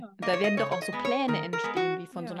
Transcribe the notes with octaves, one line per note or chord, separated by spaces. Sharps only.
A#3 D#5
C#5
D#5
C#3 C#5
C#5
D#5
G#3 B3
C#5
D#3 A#4
A#4
G#3 B3
F#4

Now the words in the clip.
Ja. Da werden doch auch so Pläne entstehen, wie von so Ja.